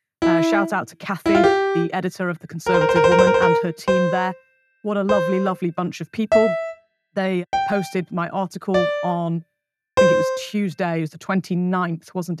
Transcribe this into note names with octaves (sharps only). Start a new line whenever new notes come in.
E4
E4
F4
G4
A#4
C5
A#4
C5
A#4
C5
A#4
C5
A#4
C5
A#4
C5
C5
E5
G5
D5
C5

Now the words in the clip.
Uh, shout out to Kathy, the editor of The Conservative Woman, and her team there. What a lovely, lovely bunch of people. They posted my article on, I think it was Tuesday, it was the 29th, wasn't